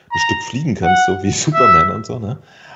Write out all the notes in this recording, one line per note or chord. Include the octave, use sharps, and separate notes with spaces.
A#5
F#5
E5